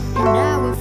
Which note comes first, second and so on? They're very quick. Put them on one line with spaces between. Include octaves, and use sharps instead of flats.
C5 A4 F#4 E5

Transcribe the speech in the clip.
And now we're